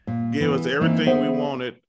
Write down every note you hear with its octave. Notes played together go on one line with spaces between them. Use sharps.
A#2
E3 B3
E3 A#3 C4 D#4 E4
B3 G#4 C5 E5 F#5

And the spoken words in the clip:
gave us everything we wanted.